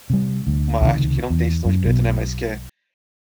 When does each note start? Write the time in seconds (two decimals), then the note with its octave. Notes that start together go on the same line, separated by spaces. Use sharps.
0.10 C3 G3
0.47 D2
0.81 C#2 C3 D#3
1.30 E2
1.65 F#2
1.84 B1 B2